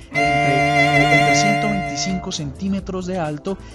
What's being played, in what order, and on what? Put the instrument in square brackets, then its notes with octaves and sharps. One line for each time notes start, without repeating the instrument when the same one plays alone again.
[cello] D3 F5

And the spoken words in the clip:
entre, entre 125 centímetros de alto